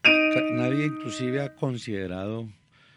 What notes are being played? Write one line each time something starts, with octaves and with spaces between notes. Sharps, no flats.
D#4 D7 D#7 F7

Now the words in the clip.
nadie inclusive ha considerado